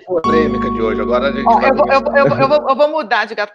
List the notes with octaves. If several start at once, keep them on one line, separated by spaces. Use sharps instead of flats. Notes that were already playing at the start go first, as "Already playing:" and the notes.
G#1 G#3 A#3 F#4 C#6